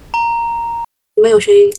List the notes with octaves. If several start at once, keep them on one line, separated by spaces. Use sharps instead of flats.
A#5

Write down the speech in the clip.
你们有谁